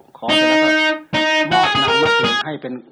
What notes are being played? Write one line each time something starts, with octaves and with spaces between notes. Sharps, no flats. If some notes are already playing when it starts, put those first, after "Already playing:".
D#4
D#4
F#4
G#4
G#4
A#4
A#4
G#4